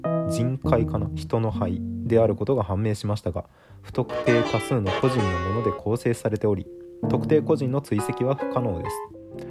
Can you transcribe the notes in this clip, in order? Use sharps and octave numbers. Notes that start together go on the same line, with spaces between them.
E3 E4 D#5
E2 D#3
F#2 A#3
A#2
A#2 D4 D5
E4 G4
A2 C3 G#3
B2
C#4 F#4 G#4
A2 D3 A3 A#3
F#4 F#5 G#5 B5 D#6
C#4 B4 C5 G#5
G#4 A5 B5 C6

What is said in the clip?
人海かな？人の灰であることが判明しましたが不特定多数の個人のもので構成されており特定個人の追跡は不可能です。